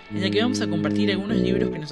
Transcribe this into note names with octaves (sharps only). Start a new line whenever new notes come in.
G#2
B1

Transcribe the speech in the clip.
en la que vamos a compartir algunos libros que nos